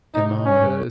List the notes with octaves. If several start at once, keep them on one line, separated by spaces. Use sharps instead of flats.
C3 D#4
G2 C#4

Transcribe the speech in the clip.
M1, ouais. euh, Mm.